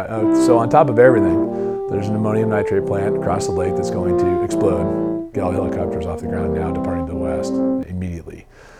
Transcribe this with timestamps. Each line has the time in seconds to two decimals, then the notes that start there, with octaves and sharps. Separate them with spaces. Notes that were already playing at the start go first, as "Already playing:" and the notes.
0.17 C3 G3 E4
0.60 D4
1.03 A#2 G3 E4
1.46 G4
1.89 C3 F3
2.32 A4
2.75 C3 E3 G3 G4
3.18 G4
3.61 A#2 F3
4.05 F4
4.48 A2 E3 G3 E4
5.34 A2 G3 C4
5.78 A#3
6.21 C3 E3 G3 A#3
6.64 C4
7.07 A2 G3 C4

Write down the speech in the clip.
Uh, so on top of everything, there's an ammonium nitrate plant across the lake that's going to explode. Get all the helicopters off the ground now, departing to the west immediately.